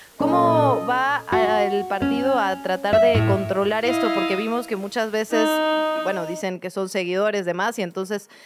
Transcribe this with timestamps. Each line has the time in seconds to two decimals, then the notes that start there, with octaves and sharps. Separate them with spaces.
0.21 A#2 C#4 A4 D#5
1.32 F#4
2.02 C#4
2.93 E5
3.15 A2
3.82 E4 D#5 F5
5.32 D#4